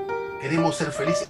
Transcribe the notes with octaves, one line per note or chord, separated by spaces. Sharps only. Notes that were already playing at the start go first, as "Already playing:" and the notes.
Already playing: G4
A#4
D5
D#5
D5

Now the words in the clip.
Queremos ser felices.